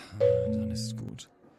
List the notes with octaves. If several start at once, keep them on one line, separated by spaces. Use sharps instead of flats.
A#2 B4 C#5
A3
A#2